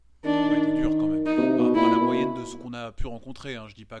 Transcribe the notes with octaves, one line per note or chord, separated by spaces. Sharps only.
D#3 D4
D#4
B2
C3
B2
A#2 E4
B2